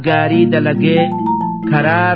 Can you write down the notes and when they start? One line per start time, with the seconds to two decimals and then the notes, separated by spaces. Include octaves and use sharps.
0.09 A#2 F5
0.31 G3 A#3 F4
0.53 A#2
0.75 G3 A#3 F4
0.97 F3 G5
1.12 A5
1.19 A3 E4
1.26 A#5
1.41 F3 A5
1.63 A3 E4
1.85 A2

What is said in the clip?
gaarii dalagee karaa